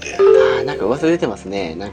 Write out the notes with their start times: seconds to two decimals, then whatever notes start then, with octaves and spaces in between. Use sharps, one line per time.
0.19 G4
0.27 A4
0.34 C5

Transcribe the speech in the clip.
で。ああなん。か噂出てますねなん。